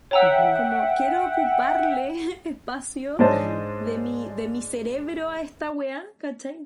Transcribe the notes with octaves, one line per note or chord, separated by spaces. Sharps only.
C#5 E5 F#5 G5 A#5 E6
G#2 D4 C5 C#5 D#5 A5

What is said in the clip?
Ujú. como quiero ocuparle espacio Ajá. de mi, de mi cerebro a esta weá, ¿cachai?